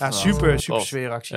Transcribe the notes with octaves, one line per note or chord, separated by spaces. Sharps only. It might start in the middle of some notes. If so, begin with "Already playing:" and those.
A#1 A#2 D3